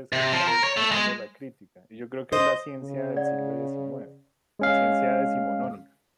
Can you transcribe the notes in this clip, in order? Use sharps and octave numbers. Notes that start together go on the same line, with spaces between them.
C3
F3
A#4
C#5
A3
G#3
C5 D#5
C#3
D5 F#5
G#3 C#4 F5